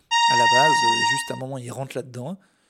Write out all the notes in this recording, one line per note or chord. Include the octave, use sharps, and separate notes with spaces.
A#5